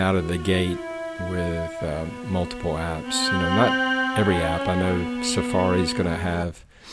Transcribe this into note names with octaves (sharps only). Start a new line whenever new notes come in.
F#4
F4
E4
B3
C4
C#4
B3
G#3